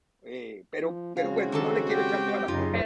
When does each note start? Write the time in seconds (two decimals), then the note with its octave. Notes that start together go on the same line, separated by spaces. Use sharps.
0.83 F3
1.17 C#3 G#3 C4 F#4 F5
1.52 D#3 D4 A4
1.88 G4 G5
2.48 F#2 C#3 D#4 F4